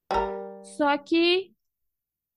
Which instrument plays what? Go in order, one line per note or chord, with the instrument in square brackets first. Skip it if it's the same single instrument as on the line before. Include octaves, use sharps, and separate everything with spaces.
[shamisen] G3 A#4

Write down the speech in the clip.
Só que